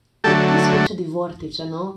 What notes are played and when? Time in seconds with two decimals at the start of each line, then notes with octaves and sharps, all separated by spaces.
0.24 D3 F#3 A3 G4 A4